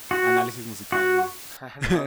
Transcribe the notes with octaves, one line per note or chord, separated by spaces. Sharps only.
F#4
F#4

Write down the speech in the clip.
análisis musical, güey.